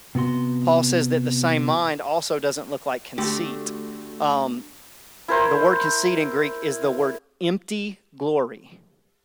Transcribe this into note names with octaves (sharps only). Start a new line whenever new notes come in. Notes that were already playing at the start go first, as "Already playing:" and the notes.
C3 B3 F#4 C6
D3 A3 F#4 G4
E4 A#4 C5